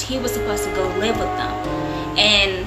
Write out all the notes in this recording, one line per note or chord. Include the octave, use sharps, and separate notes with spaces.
G#2 G#4 F5
F#4
D3 F3 D#4 C5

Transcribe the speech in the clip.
he was supposed to go live with them. And